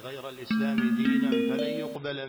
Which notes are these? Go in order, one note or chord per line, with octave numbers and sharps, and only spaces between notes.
A3
A#3
C4
A#4
D5